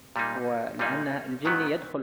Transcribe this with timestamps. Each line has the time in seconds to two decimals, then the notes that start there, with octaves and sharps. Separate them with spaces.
0.16 A#2 G3 A#3 D#4
0.79 A#2 G3 A#3 D#4
1.45 G#2 D#3 F#3 B3